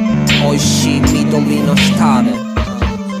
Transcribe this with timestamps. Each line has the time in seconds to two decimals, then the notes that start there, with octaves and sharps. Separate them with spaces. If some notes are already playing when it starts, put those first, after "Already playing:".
Already playing: A3
0.10 D2 D3
0.64 G2 D3 A3
0.82 B3
1.00 B3
1.18 G2 D3 A3
1.66 E3
1.71 G2 D3 G3
2.00 A3
2.15 B3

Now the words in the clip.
美味しい緑の下で